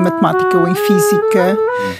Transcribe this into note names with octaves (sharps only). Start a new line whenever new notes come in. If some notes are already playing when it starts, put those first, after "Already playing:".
Already playing: E4
F#4
F#4
G#4
A4
B4
A4
A4
B4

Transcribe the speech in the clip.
matemática ou em física, hum.